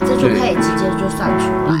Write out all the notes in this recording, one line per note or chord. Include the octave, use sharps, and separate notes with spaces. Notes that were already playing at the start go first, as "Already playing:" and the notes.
Already playing: G#2 F#3 C#4 E4
D#3 A3 E4
A2 F#3 A3